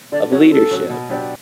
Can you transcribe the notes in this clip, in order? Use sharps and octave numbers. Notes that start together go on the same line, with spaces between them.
D3 D5
F#3 C#4 F#4 C#5
D3 A4
F#3 C#4 F#4
B2
F#3 B3 D4 G4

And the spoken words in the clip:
of leadership.